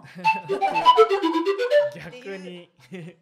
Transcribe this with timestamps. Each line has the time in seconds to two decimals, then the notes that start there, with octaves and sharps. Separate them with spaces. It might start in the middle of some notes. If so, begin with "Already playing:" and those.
0.24 A5
0.48 G4
0.61 G5
0.73 A5
0.85 B5
0.97 A4
1.09 G4
1.22 E4
1.33 E4
1.45 G4
1.58 B4
1.70 D5